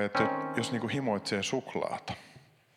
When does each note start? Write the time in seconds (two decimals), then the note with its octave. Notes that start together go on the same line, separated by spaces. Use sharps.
0.15 D#3 C4 C#4